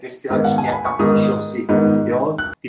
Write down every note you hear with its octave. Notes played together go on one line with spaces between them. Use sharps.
G#2 D#3 B3 D#4
F#5
G#5
B5
C#6
G#2 D#3 B3 D#4 D#6
G#2 D#3 B3 D#4
F#6